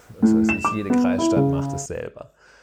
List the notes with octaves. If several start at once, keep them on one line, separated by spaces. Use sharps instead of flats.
A2
E7
D6
B3
E4
C#3